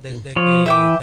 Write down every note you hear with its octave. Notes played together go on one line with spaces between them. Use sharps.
F3 C#5
E3 E5 G5 D6